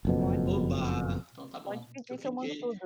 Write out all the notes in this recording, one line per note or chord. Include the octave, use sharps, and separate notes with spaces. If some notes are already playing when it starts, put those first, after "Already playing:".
F#1 F2 B2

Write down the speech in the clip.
Pode. Oba! Então tá bom. Pode pedir que eu, que eu mando tudo.